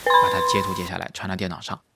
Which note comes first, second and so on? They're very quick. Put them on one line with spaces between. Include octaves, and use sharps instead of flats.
B4 C6 B5